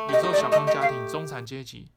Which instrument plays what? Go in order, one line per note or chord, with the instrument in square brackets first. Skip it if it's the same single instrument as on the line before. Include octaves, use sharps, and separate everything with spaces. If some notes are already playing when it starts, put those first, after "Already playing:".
Already playing: [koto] A3
[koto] G4 [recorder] D#5
[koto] D#4
[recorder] D5
[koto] A3
[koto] A3 [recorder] D#5
[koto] G4 [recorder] D#5
[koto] G4 [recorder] F5